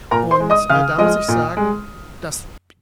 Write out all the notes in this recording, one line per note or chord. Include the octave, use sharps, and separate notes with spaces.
A#2 A#4 A#5
C5 C6
G#3
D#5 D#6
C#3 F5 F6
F3 G#3 D#5 D#6
A#2
G#3